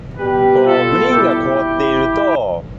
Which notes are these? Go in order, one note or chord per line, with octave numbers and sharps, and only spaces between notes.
B2 G3 G4 B4
F4 A4
E4 G4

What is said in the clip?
こうグリーンが凍っていると